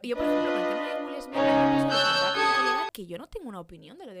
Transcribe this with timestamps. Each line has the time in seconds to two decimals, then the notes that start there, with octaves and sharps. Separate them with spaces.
0.15 D4 F4 B4 D#5
1.34 C#3 C#4 D#4
1.91 C#5 A5 E6 F#6 G6
2.34 G4 A4 D#6 G#6 C#7